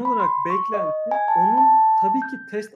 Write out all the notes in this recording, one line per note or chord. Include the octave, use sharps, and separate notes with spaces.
B5
C6
C#6
D#5
G#5
A5
A5
G6